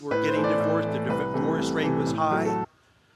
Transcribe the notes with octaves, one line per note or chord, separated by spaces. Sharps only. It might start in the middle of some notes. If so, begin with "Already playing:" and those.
A2 B4
C5
E3 A3
D5
A2
E3 A3
C2 B4
C3 E3 A3
C2
C3 E3 A3
A2
F#3 A3
A4